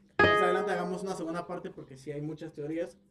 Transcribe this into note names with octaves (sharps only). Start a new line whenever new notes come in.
G#4 D#5